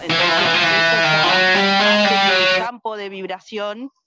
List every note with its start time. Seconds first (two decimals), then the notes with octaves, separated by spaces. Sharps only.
0.10 E3
0.19 F3
0.28 E3
0.37 F3
0.45 E3
0.54 F3
0.63 E3
1.04 D#3
1.23 F3
1.29 F#3
1.54 G3
1.79 G#3
2.05 G3
2.29 F#3